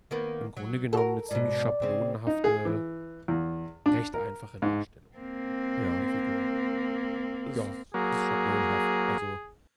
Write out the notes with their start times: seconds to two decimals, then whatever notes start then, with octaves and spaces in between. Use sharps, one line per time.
0.11 D#3 A#3 B3
0.57 F#3
0.93 F#4 A4 A#4
1.31 G#2 B2 D5
1.82 C#3 C4
2.27 D#4
2.44 G#4
2.65 E3
3.28 E2
3.86 D4
4.14 A#4
4.62 G#2
5.17 A#3 C4
7.94 F#3 A#3 G#4